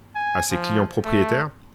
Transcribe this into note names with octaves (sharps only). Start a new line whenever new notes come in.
G#5
F3
A3